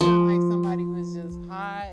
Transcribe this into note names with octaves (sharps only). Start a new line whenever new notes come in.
F3